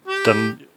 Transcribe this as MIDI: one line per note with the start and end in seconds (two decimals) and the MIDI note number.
0.08 0.47 67